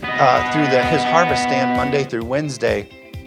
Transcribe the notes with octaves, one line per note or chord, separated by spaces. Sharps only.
B3 D#5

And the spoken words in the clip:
uh, through the His Harvest Stand Monday through Wednesday